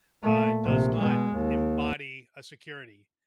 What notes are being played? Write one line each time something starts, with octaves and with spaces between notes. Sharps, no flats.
A#2 A3
A#1 C3
B2 G#3
D#2